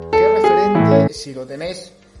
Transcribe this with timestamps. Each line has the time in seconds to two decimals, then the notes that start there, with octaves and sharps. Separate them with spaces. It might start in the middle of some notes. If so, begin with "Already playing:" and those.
Already playing: E2
0.13 A4
0.44 G#4
0.75 A2 E3 E4
0.91 C#4